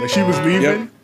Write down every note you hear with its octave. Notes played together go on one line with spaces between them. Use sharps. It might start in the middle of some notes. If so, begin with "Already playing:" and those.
Already playing: B3
A2 C#5
F#3
B3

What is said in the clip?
Like she was leaving, Yep.